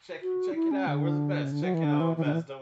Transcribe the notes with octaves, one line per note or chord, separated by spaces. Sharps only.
F#4
D4
E4
C#4
D3
C#3
D3
F#3
E3
D3
E3
E3
D3
E3